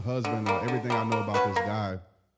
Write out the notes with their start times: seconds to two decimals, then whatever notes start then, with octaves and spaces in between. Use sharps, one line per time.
0.25 D3
0.46 G3 A#3
0.68 D3
0.90 G3 A#3
1.12 A#3
1.34 C#4 F#4 B4
1.56 A#3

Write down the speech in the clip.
husband, uh, everything I know about this guy.